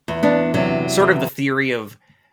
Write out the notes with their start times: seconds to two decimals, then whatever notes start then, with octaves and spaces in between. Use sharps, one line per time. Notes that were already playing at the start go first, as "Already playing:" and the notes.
0.08 E2
0.23 B3 D4
0.54 C3 F#3
1.00 E2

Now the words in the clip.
sort of the theory of